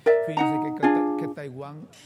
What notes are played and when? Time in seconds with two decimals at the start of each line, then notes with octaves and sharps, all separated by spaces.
0.06 A#4 D5 E5
0.37 D#4 F#5 A#5
0.83 D4 F4 G#4